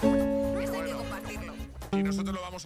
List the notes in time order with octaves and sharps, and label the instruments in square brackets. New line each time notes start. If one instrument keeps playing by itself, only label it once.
[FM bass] A3 [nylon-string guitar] C#4 C#5 A5
[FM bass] G3